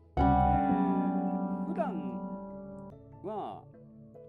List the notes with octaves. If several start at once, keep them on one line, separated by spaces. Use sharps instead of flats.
C#2 C3 G3 C#4 F#5
F#3 B3